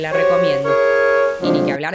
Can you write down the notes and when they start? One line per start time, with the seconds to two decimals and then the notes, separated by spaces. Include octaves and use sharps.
0.12 F#4 G4 C5 C#5
0.65 E4 G#4 A#4 C#5
1.41 C3 F3 F#3 G#3 A3 D4